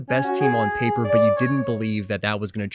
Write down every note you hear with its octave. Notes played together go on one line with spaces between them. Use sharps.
C#4
F#4
G#4
D5
C#5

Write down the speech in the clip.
best team on paper, but you didn't believe that that was going to